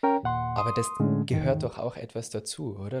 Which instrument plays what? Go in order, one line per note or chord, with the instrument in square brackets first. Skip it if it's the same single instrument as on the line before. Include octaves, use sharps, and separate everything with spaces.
[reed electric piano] C#4 A#4 C#5 G5 A#5
D#2 A#2 F#5 C6
C6 D#6
A2 D3 G#3 C#4
E2 G#2 D#3